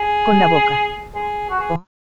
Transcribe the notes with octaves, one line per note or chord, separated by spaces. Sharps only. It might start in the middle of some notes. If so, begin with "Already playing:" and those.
Already playing: G#4
G#4
F#4
G#4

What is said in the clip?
con la boca. Oh,